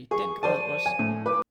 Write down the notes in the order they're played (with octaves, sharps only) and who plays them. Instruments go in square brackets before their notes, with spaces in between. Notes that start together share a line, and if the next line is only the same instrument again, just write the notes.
[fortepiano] G#4 [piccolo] C#6
[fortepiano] C5 D5 A5 [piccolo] D#7
[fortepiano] G#5
A2
[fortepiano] B4 [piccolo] D6